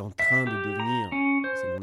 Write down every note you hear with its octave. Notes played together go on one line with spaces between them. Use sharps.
E5
G4
A#5
C#4
C5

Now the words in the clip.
en train de devenir, c'est mon